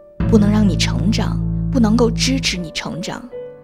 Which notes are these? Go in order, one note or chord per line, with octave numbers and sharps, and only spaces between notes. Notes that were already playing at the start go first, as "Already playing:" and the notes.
A1 D#4